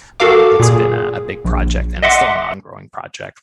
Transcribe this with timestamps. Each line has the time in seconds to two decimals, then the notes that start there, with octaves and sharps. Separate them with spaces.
0.20 F#4 A4 A#4 F5 D6
0.60 A#2 G#4
1.45 A#1
2.02 D#5 E5 F#5 C6 D6